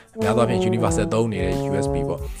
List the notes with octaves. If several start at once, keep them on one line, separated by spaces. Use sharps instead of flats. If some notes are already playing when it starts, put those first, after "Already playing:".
A3
F#3
E3
C#3